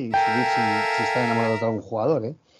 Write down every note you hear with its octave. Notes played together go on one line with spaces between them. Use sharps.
A4 A#4 E5 F5 G5 G#5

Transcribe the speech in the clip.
Y subir si, si están enamorados de algún jugador, ¿eh?